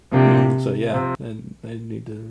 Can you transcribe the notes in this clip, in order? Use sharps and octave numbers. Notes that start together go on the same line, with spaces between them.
C3 F3 A#3 D4
C3 F3 C4 F4